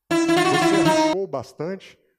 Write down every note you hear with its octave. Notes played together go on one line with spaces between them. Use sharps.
E4
E4
F4
F#4
F4
E4
E4
D#4